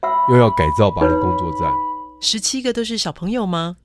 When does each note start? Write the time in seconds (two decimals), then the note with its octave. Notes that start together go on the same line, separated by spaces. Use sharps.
0.03 E5 F#5 B5 E6
1.01 D#4 B4 C#5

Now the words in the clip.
又要改造巴林工作站。十七个都是小朋友吗？